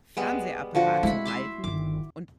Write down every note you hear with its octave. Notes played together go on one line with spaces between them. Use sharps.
G3 G#3 B3
D3 F3 F#4
G#3 C4 E4 B5
E5 C6 D6
G1 D#3 D6